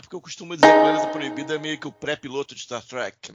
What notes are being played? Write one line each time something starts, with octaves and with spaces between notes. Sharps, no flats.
D#4 G#4